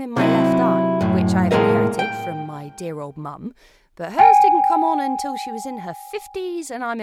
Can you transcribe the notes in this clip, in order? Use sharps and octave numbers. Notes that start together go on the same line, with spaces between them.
C3 F#3 D#4 E4
F#2 A2
A2 G#3 A#3 A#4 D#5
G5
G5 G#5